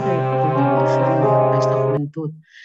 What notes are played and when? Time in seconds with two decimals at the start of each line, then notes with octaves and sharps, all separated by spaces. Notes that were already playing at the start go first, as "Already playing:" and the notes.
Already playing: C3 G3
0.32 C4
0.55 C#4
0.77 D#4
0.99 C4
1.22 G#3